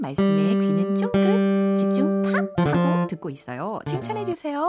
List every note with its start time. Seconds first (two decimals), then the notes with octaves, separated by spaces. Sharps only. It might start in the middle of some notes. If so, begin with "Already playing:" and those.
0.18 G3
1.14 G3
2.58 F3
2.66 D3
2.74 F3
3.86 D3
3.94 C3
4.01 A#2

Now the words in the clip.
말씀에 귀는 쫑긋, 집중 팍 하고 듣고 있어요. 칭찬해 주세요.